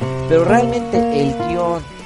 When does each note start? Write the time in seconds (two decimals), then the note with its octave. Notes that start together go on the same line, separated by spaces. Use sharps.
0.01 C3
0.48 A#3
0.94 A#3
1.40 F4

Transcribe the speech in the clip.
Pero realmente el guion,